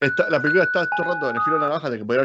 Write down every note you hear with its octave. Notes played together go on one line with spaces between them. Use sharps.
F#6
F#6
G#5
D#6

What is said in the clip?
la película está todo el rato en el filo de la navaja de que podría